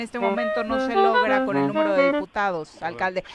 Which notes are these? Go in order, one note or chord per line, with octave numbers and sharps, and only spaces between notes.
G3
D#5
C4
G4
B4
C4
C#3
D#4
C#4
D4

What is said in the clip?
este momento no se logra con el número de diputados, alcalde.